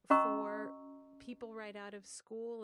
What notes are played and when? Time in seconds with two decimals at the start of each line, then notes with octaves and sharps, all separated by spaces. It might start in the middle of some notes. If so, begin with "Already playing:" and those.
0.10 C#4 F#4 D#5 A#5 C#6 E6